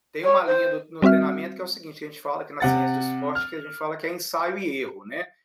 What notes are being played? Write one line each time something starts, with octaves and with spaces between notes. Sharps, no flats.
C#5
C5
G3 C4 F#4 E5 F6
C3 F#5 A6
F6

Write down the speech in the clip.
tem uma linha do, no treinamento que é o seguinte, que a gente fala aqui na ciência do esporte, que a gente fala que é ensaio e erro, né?